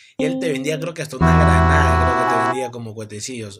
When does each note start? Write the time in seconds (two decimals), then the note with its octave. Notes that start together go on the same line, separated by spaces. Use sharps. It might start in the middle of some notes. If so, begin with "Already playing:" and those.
0.19 C4
1.21 E2 C3 E4 F#4
2.27 G#5